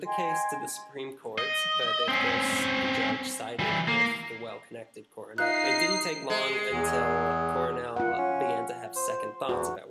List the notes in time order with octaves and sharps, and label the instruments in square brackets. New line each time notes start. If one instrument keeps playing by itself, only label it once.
[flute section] D#5 G5 G#5 C6
[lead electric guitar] D#5
C4 C#4
E3 G3
A#3
[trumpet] D#4 [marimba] F4 E5 F5 [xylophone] F#6 [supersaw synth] C7
[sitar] G#3
[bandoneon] E2
[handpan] F4 F#5
[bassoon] C#4
C5
[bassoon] E2 [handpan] F#4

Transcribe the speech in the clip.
the case to the Supreme Court, but they, of course, the judge sided with the well-connected Coronel. It didn't take long until Coronel began to have second thoughts about